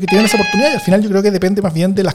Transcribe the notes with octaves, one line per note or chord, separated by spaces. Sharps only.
G#5
D5
E5
G#4
G#5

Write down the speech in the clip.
que tienen esa oportunidad y al final yo creo que depende más bien de las